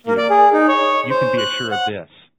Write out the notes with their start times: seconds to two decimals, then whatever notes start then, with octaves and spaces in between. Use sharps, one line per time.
0.07 A#3
0.18 D5
0.30 G#4
0.53 D#4
0.68 C#5
1.10 C5
1.38 F#6
1.72 F#5